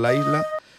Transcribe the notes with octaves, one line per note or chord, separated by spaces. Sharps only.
D#5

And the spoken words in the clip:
la isla,